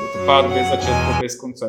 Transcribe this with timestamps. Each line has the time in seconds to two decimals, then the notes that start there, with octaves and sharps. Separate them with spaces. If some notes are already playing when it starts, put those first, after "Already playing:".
Already playing: C#5
0.16 F#2 F#3
0.49 F#5
0.81 E2 B2 G#3 G#5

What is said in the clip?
Je to pád bez začiatku, bez konca.